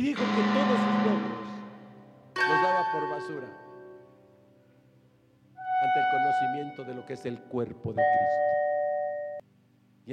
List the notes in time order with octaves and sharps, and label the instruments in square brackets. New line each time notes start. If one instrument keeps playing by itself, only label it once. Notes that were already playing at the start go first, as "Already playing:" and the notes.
[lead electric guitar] A#2 G#3
[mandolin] F#4 A5 G6
[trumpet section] F#5
[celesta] D5 F#5 A#6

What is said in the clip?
dijo que todos sus logros los daba por basura ante el conocimiento de lo que es el cuerpo de Cristo. Y